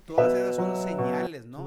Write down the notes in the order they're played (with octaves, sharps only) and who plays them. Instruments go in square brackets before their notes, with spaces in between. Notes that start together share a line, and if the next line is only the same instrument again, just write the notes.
[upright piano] B2 B4 E5
F#3
B2